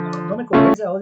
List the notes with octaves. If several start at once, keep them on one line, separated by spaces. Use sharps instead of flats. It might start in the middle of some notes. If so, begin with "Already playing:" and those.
Already playing: D3 F3
A3 C#4 F4